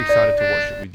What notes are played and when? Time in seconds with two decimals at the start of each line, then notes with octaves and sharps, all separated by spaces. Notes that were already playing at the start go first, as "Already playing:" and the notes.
Already playing: D#4
0.09 D5
0.38 D4